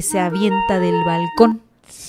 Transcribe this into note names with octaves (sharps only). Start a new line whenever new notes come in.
D#4
A#4
A#5
A4
A#5
D#4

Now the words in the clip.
se avienta del balcón